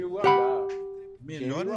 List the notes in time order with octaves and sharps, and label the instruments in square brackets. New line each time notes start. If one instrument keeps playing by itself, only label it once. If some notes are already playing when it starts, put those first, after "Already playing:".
[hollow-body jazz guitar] G4 F#5 B5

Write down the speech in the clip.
GMUH. Melhor GMUH.